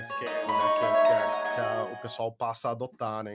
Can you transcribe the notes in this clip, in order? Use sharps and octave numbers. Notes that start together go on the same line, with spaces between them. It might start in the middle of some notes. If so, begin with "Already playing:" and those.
Already playing: G#5
C#5
D#4 D#6
D#4
B5
D#4 C#6
C#5
E5
C#5
A#5
D#4
G#5
D#5 F#5
D#5 G#5
F#4